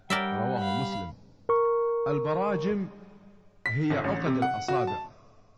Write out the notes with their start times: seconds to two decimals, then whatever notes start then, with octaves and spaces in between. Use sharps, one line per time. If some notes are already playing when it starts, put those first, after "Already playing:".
0.10 G3 A#4 D5 E5 F#5 G5
0.59 F5 B5
1.49 A#4 C#6
3.66 B6
3.90 G1
4.04 A1
4.26 C3
4.42 F#5
4.68 F#4
4.87 A5